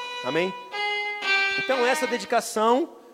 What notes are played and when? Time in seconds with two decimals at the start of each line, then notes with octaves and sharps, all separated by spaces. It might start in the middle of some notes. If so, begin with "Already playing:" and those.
Already playing: B4
0.72 G#4
1.22 G4
1.71 D#4